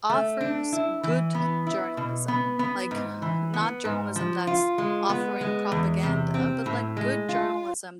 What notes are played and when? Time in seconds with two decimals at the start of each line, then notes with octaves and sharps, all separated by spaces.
0.10 A3
0.41 D4
0.73 E4
1.03 E3
1.34 B3
1.67 E4
1.97 B2
2.28 B3
2.59 B3
2.91 G#2
3.22 E3
3.54 B3
3.85 G#2
4.16 F3
4.47 F4
4.78 G#3
5.09 B3
5.41 G#3
5.72 E2
6.03 C3
6.34 C4
6.66 A2
6.97 G#3
7.29 F4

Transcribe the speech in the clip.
offers good journalism, like not journalism that's offering propaganda, but like good journalism